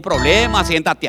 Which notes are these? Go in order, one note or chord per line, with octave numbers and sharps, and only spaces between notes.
C2 F#2 E4 D#5 A5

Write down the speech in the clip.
problema. Siéntate